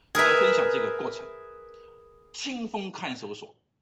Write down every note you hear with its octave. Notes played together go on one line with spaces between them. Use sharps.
G#4 A#4 B4 E5